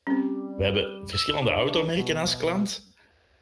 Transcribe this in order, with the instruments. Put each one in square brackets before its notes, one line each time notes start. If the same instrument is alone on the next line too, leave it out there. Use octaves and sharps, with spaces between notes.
[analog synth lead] G3 [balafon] C4 C#4
[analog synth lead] E6
D4
B2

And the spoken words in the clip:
We hebben verschillende automerken als klant.